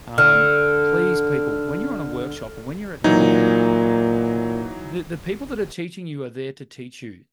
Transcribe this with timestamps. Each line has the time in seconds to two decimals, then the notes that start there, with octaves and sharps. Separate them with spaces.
0.18 D3 F6
3.04 A#2 E3 F#3 D#4